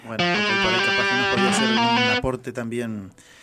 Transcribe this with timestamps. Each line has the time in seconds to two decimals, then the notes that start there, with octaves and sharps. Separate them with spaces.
0.19 F3
0.34 G#3
0.49 G3
0.64 F#3
0.79 G3
1.37 G3
1.47 G#3
1.57 A3
1.77 A#3
1.96 B3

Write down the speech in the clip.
Bueno, porque por ahí capaz que nos podía hacer algún aporte también